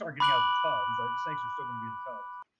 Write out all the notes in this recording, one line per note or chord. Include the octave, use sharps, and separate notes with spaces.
B5 D6 F#6 D7 F#7